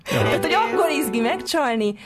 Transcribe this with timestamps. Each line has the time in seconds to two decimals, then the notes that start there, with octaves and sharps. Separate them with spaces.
0.08 C#5
0.19 G4 B4
0.72 F#4 A4